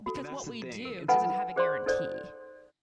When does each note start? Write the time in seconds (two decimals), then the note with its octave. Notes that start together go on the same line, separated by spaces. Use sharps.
0.06 F#4 A4
0.85 A#4
1.08 D#4 A4 B4 F#5 G#5 B5
1.56 G#4 C5 D5 C6
1.86 D#4 A4 C5 D5